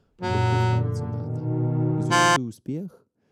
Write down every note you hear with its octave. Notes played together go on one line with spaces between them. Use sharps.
F#2 A#2 F#3
A#2 D3
B2 D#3
F3